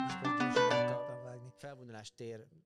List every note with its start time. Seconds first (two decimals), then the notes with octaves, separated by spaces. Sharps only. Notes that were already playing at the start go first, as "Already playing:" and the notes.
Already playing: C4
0.09 F#3
0.24 D4
0.40 B3
0.56 A3 B4
0.70 B2 D5